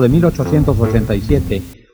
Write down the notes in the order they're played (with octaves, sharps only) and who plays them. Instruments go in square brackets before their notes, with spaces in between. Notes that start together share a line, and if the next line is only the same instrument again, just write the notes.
[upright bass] A2
F2
E2
F2
G2
G2
A2
B2
A2
F2
F2